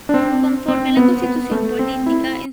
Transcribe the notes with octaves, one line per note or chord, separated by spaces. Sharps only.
D4
C4
C4
B3
B3
A3
C4
E4